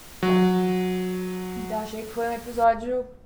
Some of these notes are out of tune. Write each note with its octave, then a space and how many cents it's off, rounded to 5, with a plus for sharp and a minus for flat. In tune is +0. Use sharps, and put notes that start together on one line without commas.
F#3 -15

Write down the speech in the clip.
sabe? Então achei que foi um episódio,